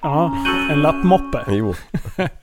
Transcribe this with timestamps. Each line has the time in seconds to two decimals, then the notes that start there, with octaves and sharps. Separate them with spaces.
0.03 C#4 A#5
0.45 F#4 A4 C#6 G6 D#7 F#7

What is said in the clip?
Ja, en lappmoppe. Jo.